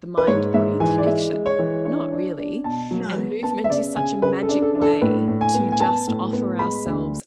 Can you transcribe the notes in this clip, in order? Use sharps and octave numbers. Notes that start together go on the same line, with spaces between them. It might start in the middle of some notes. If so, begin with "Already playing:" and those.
B4
G#2 C#5
G#2 E5
E3 G#5
D5
G#3 E5
G#3
C#5
E3
D4 C#5
D4
D4
B2 A5
F#3
B3
B3 A5
E5
C#3 D5
C#3 G#5
C#3 B4
A4
D4
A4
D4
A4
A2 B4
A2
G#5
B3
G#5
B3 A5
A2
B3
G#3 B5
D2